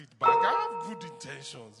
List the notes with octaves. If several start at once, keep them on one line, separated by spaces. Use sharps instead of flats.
A#4 A#5 E6